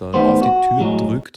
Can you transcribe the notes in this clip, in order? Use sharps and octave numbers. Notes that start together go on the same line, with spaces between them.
D#3 G3 A3 B3 C5
F#4
A2 F#3 G#3